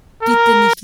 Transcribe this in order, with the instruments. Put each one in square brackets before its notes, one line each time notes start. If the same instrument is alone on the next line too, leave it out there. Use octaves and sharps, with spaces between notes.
[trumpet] A#4